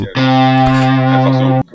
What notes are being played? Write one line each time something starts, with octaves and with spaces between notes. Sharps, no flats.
C3